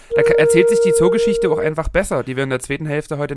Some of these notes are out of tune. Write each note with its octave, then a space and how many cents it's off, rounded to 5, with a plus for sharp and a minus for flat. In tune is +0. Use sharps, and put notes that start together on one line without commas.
A#4 +0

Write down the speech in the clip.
Da erzählt sich die Zoogeschichte auch einfach besser, die wir in der zweiten Hälfte heute